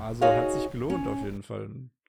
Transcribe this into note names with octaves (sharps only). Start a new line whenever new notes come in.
D#4 F#4 G#4 C#5 D#5 F5
C#4